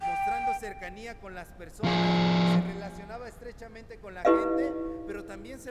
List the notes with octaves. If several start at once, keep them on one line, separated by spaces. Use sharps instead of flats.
G5
F3 G#4
D#4 E4 G4 B4 D#5 F5